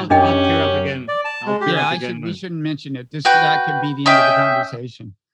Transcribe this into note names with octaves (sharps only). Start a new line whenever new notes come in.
F#2 C#4 D4 G4 D#5 G5
D5
A5
G#3
G4
G#5
F#4 B4 G5
C#4 D#5 E5 G5